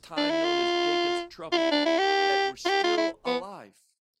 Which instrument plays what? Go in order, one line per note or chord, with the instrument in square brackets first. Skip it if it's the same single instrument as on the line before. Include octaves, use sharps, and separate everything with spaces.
[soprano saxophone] D4
E4
F4
F4
E4
D4
E4
G4
F4
G4
F4
E4
B3